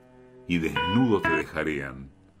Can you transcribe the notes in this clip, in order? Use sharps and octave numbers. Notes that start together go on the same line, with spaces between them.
B4
E4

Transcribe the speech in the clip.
y desnudo te dejarían.